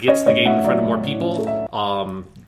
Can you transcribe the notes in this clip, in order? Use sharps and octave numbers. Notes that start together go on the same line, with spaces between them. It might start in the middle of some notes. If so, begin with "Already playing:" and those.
C#4 C#5 D#5
A2 C#5 D#5
A2 E5 F#5
F#3 D5 E5
A2
A2
C#4
A3
E5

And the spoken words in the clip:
gets the game in front of more people, um,